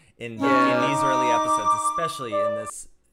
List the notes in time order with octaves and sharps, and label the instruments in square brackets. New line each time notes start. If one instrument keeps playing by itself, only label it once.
[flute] C#4 [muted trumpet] D#4
[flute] D6
[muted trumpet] D5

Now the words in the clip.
in the Yeah. in these early episodes, especially in this